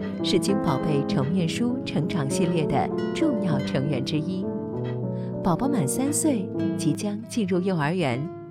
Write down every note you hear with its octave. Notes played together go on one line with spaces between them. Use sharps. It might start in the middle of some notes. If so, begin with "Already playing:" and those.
Already playing: G2
E3
C4
G#3
G2
E3
C#4
G#3
F#3
A3
F4
D4
G2
E3
D4
A3
B2
F#3
D4
A#3
E3
A3
E3